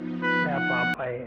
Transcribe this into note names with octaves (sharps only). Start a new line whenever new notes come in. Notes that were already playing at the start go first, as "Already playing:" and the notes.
Already playing: F3 B3 D#4
B4
F#5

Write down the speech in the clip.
แล้วพอไป